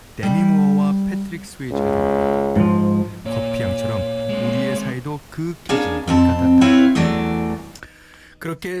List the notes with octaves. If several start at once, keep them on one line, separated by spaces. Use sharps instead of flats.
G3
C#2
G#2 F3
A#2 A#3 C#5
G#3 C4
A#3 C#4 D4 G#4 F5
F2 C4 A5
C4 E4 B4 C#5 E5 F5
E2 E3 F#3 A3 D5